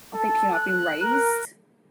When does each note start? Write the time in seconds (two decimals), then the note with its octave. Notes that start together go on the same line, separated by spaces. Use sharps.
0.14 A4
0.54 F#6
1.02 A#4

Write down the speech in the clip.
I think you know, I've been raised